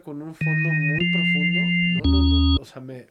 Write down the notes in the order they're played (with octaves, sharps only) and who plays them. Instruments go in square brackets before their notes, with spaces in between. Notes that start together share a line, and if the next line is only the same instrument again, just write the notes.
[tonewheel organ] D#3
F3
D#2 C#4